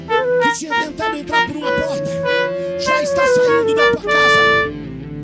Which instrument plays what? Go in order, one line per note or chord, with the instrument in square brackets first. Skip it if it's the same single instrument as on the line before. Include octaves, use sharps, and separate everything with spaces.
[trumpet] A4 [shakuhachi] A#4
[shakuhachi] C5
B4
[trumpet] A#4
A#4
A4
A#4
[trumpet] B4 [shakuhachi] C#5
[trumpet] B4
[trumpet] C5 [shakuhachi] D5
[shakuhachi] C#5
[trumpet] C5
[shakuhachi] B4
[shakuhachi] A#4 [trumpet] C#5
[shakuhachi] A4
[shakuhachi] A#4 [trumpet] D5
[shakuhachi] G#4
[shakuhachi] A4 [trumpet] D5